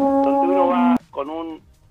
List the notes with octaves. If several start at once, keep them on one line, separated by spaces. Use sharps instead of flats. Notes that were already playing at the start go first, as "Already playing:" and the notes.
Already playing: C#4
B3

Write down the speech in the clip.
donde uno va con, un,